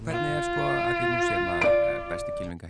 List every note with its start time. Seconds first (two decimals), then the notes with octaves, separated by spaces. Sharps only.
0.11 F4
1.61 D5 D7